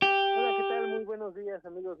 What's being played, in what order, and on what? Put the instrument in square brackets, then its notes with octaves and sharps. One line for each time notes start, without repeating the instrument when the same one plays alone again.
[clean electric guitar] G4